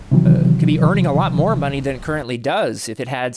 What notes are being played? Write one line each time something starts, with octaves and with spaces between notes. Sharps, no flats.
C3 D#3 E3 F#3